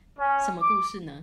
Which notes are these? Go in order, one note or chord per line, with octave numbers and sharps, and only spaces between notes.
C#4
D6